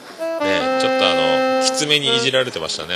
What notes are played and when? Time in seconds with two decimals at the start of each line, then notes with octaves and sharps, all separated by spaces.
0.19 E4
0.40 D4
0.60 C4
2.06 A#3